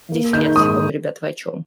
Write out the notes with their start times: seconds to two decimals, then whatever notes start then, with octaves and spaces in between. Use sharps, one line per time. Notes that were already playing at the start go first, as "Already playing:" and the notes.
0.12 A#3
0.33 D#3 G6
0.56 G#2 D#6